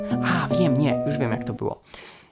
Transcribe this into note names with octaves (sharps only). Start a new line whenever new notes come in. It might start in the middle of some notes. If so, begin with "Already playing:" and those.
Already playing: G#3 D5
B2
G#3
B2 D5
B2
B3 D#5
A#2
B3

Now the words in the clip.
A, wiem, nie, już wiem jak to było.